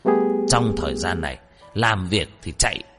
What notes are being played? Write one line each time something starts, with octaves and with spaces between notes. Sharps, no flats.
G3 A3 B3 G4 G#4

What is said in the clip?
Trong thời gian này, làm việc thì chạy